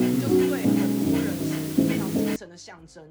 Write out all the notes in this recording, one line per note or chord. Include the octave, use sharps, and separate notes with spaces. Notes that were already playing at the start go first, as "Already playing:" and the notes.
Already playing: B1 B2 F#3
B1 B2 F#3 C#4 F#4
B1 B2 G#3 C#4
F#1 F#2 D#3
F#1 F#2 D#3
A1 G#2 E3 G#3
C#3 G#3 D#4 A4